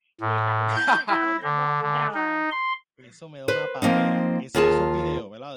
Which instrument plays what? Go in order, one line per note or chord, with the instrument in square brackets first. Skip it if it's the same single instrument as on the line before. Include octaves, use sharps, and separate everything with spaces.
[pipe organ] A2
G6
E4
D3
D3
D#4
C6
[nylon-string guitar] B4 C5
F3 A#3 C4 D#4
D#2 F4 G#4 A5